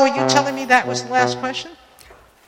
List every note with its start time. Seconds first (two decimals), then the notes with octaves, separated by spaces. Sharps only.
0.17 C3
0.85 B2
1.19 B2